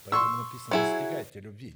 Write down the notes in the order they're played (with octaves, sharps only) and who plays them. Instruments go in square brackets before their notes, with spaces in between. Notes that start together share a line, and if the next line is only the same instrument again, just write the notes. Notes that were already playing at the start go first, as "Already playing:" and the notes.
[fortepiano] C6 C#6 E6
[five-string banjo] F#3 E4 G#4